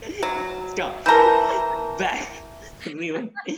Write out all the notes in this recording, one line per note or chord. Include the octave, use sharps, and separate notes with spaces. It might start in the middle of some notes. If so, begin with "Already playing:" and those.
F#3
E3 A#4 A5 A#5 G6